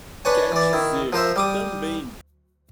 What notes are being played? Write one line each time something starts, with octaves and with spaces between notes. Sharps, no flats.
D4 B4 C#5 G#5
E3 D5
D#3 E4
F3 A#4 C5 E5
G3 D6 D#6